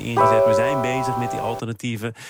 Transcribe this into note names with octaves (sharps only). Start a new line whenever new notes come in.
G4 B4 C#5 E5